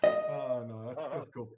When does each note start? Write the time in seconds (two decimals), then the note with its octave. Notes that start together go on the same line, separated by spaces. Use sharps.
0.04 D#5